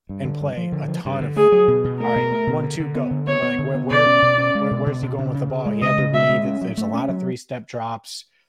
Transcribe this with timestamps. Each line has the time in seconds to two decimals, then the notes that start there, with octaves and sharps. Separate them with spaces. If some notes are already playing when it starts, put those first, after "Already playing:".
0.09 G2
0.25 D3
0.41 G2
0.57 F3
0.72 D3
0.88 F3
1.05 G2
1.21 D3
1.36 A3 G#4
1.52 F#3
1.68 B2
1.84 B2
2.00 A3 A#4
2.16 B2
2.31 A3
2.47 B2
2.63 D3
2.80 D3
2.95 B3
3.11 D3
3.27 B3 C#5
3.43 B3
3.58 D3
3.75 B3
3.91 B2 D5
4.06 C#4
4.22 B2
4.38 C#4
4.55 G#3
4.71 B2
4.86 B2
5.02 B2
5.18 C#3
5.34 C#3
5.49 C#3
5.66 G#3
5.82 C#3 D#5
5.98 C#3
6.14 G#3 E5
6.30 G#3
6.45 C#4
6.61 F#3
6.78 A3
6.94 C#4
7.09 F#3